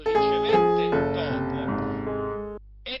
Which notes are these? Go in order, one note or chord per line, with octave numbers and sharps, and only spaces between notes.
A4
A1 G#4
A4
F3 G#4
F#1 A4
C3
G#2
G#3